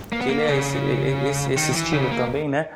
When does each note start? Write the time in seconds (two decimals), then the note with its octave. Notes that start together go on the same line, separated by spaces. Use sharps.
0.13 A#3
0.21 B3
0.30 A#3
0.49 C#3
1.57 D#3
1.75 E3
1.93 C#3
2.11 A#3